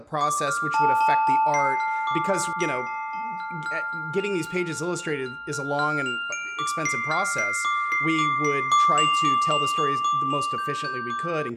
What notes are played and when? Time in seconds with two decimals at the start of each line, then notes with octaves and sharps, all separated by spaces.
0.21 D6
0.48 F6
0.74 A5
1.01 A5
1.27 A5
1.54 C7
1.80 F6
2.07 D6
2.33 F6
2.60 C7
2.87 A5
3.13 A5
3.40 F6
3.66 F6
3.93 F6
4.19 F7
4.47 F6
4.72 F6
4.99 F7
5.26 F6
5.53 F6
5.79 F6
6.06 F7
6.32 D7
6.59 D6
6.85 C7
7.11 F6
7.38 C7
7.65 D6
7.92 C7
8.19 D6
8.45 C7
8.72 D6
8.98 F7
9.25 D6
9.52 F7
9.78 D6
10.05 D6
10.30 F7
10.58 G6
10.84 G6
11.10 D6